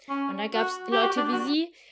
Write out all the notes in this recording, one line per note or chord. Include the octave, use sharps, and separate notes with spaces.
C#4
F#4
G4
F#4
D4
F#4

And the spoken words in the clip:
Und da gab es Leute wie sie,